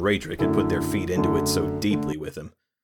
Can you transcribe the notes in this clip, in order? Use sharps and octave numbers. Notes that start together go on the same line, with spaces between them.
F#2 D3 A3 E4 A4
F#2 D3 A3
D3 A3